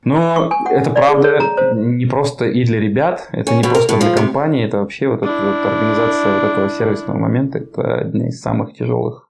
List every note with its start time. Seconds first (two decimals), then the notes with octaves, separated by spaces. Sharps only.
0.36 C#6
0.51 G#5
0.66 F#5
0.96 D5
1.08 G#4
1.24 C#5
1.40 A#5
1.57 C5
3.47 C#4
3.63 B2
3.75 A#4
3.89 A2
4.01 F3
4.17 C3
5.22 D4 E4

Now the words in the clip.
Но это правда не просто и для ребят, это не просто для компании, это вообще вот эта, эта организация вот этого сервисного момента, это одна из самых тяжелых.